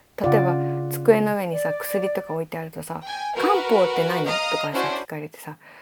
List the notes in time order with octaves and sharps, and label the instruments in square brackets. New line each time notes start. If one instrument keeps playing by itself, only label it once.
[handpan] C#3 D5 [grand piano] F4 F#5
[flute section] D5
[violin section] G5 G#5
F#4 A#4 B4
D#5 F5 A#5 D#6 F6
C#4 D4 E4 F#4 C5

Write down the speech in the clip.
例えば机の上にさ薬とか置いてあるとさ漢方って何?」とかさ聞かれてさ